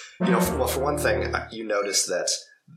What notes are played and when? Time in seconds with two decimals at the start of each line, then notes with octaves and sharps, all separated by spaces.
0.20 F3 F#3 A3 D#4 F#4 A4
0.44 D#2 A#2
1.73 C#7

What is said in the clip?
you know, for, well, for one thing, uh, you notice that